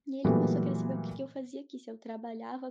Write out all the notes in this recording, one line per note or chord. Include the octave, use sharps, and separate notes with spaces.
A#2 E3 F#3 G3 A3 B3